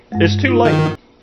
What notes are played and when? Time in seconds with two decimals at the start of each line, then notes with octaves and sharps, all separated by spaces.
0.12 G2 G#3
0.48 D#4 F4
0.65 D#3